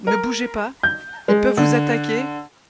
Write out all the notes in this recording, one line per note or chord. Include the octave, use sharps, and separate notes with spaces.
A#4
G6
G#3
D3